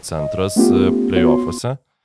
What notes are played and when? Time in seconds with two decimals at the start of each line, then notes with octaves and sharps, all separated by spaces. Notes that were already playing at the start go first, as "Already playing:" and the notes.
0.20 D#5
0.56 A3 B3 C#4 F4 G4
1.16 B3 F4 F#4 C#5
1.31 C6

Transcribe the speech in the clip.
centras e, playoffuose.